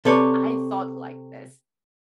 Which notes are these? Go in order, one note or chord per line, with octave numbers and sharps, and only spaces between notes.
C3 A4 B4 C#5 D5